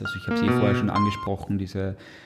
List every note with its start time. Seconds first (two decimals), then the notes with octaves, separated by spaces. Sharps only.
0.05 F6
0.31 A#3
0.47 B2
0.96 C6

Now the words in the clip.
Also ich habe es eh vorher schon angesprochen, diese,